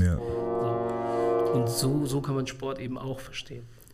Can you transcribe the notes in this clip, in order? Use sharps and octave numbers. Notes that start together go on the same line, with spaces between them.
F#2 A#2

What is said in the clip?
Ja. So. Und so, so kann man Sport eben auch verstehen.